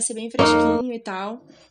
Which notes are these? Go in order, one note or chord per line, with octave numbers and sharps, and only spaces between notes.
F2 A#3 D#4 C#5 F5